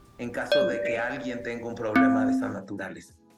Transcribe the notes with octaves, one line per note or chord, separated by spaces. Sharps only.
D5
C4